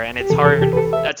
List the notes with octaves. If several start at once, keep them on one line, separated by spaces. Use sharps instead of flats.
G4
E2 C3 E3 A4
A4
G4
B4
A4
E5